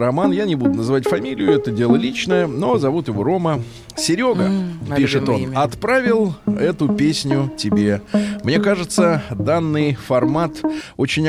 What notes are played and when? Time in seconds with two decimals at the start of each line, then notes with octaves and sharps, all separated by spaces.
0.24 C#4
0.65 C#4
1.06 G#4
1.48 G#4
1.90 A#3
2.32 G#4
2.73 A#2
3.15 A#2
3.56 A#2
3.98 D#4
4.39 D#4
4.81 A#2
5.23 G#3
5.65 A#2
6.06 G#3
6.47 G#3
6.89 G#3
7.31 D#4
7.72 G#3
8.14 G#3
8.56 G#3
8.98 G#3
9.40 G#2
9.80 D#3
10.23 D#4
10.64 D#4